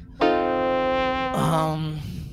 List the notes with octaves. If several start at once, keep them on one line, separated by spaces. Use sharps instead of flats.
C4 D#4 F4 A4 C5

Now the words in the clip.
Um